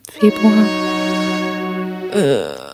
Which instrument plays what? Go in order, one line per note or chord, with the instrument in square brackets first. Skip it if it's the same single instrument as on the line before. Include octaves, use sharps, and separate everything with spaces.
[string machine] F#3 F#4 [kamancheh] D#4 [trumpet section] C#5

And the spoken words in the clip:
Februar. Äh,